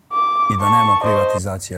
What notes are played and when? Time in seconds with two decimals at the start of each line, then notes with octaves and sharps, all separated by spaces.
0.13 D6
0.61 A5 C#6
1.04 C5 D#5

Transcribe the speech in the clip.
i da nema privatizacije